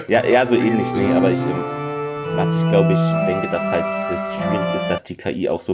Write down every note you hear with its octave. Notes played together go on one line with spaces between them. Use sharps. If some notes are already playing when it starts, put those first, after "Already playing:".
B2 A4
G4
C3 F4
D3 A4
E3 B4
E5
G3 E5
G3
F3 D5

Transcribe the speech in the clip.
Ja, ja, so ähnlich, nee, aber ich, ähm, was ich glaube ich denke, dass halt das schwierig ist, dass die KI auch so